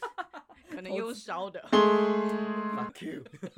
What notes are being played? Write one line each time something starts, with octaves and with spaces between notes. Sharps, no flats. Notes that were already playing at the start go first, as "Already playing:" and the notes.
G#3 A3 G#4 C6 G7